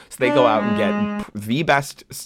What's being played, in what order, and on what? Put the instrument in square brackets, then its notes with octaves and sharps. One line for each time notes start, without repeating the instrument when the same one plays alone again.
[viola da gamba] D4
G#3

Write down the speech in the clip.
So they go out and get the best